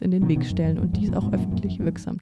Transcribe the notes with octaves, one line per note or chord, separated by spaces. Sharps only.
B2 D#3
B2 D#3
F#2
F#2
F2 G#2
F2 G#2
F#2 A#2
G#2 B2
B2
F#2 A#2
F#2 A#2
F#2
F2 G#2